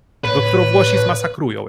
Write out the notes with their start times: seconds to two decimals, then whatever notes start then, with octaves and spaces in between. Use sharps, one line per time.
0.25 A2 B4 C#5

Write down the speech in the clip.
którą Włosi zmasakrują.